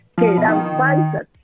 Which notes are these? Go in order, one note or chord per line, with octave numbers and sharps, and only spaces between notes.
F3
F3
B2
D#3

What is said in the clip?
que eran falsas.